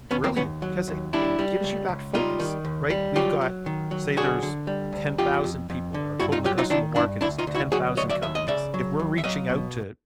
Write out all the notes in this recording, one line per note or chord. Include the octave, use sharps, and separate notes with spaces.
D#2 B3 C#4
A#3 C4
D#2 B3 C#4
F#3
D#2
G3 D4 E4
G3
C#2
C#2
G3 D#4 F4
D#3
D#2
G3
F#3 F4 G4
F#3
D#3
F#3
D3 F#4 G#4
D3
G3
D2
F2 F4 G4
F2
F2
D3
G2 E4 F#4
D#4 F4
F#3 F4 G4
D#4 F4
D#3 D4 E4
G2 D4 E4
D2 D4 E4
D#4 F4
D2
E4 F#4
F#3 F#4 G#4
D2 C#5 D#5
D5 E5
D#2 E5
D#5
C#3 D5 E5
F#3
D#2
E5
F#3 D#5 F5
B2